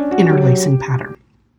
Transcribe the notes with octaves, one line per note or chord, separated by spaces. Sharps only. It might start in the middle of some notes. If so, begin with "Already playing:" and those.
Already playing: C#4 D4
F#4
F#4
F#3 G4